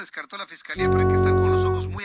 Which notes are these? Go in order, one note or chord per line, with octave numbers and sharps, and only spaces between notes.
F#1 F#4